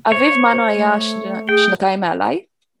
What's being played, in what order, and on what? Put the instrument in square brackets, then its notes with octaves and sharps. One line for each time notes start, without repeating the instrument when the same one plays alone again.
[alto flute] C5 [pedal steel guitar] C#5
[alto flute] A3
[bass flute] G#4 [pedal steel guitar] G5